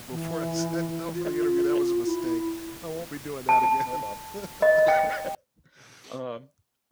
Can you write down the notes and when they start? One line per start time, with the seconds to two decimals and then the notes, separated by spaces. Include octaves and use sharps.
0.11 E3
1.15 F4
2.06 E4
3.49 A5
4.62 D#5
4.88 G5